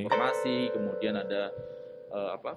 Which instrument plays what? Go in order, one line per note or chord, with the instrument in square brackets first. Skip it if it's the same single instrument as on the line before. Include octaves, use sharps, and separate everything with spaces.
[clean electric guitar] A4 B4 C5 D5 A#5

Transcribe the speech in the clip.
informasi, kemudian ada eh, apa?